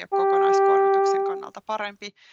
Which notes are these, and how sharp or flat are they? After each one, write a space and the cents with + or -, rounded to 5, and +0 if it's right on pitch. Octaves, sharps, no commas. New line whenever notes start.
G4 +0